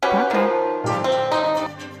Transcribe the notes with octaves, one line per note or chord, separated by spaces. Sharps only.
C#4 F#4 G4 B4
D#3 F3
C4
D#4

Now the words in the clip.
Пока! В